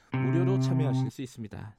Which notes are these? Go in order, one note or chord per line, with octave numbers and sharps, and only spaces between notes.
C3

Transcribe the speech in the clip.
무료로 참여하실 수 있습니다.